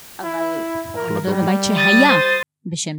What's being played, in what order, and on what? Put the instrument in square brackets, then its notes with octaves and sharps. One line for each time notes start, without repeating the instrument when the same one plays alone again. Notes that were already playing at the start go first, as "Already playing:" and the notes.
[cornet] E4
A#4
G3
[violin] D#6 A6
[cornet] C5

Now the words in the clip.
אבל גמדון. הבית שהיה בשם